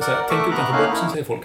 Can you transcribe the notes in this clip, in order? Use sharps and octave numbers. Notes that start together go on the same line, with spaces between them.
A#4 D5 F#5
A3 E5 C#6 D6
B3 A#5 F#6
A3 A#3 C#4 D#4 F5 F#6
E4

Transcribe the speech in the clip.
Så här, tänk utanför boxen, säger folk.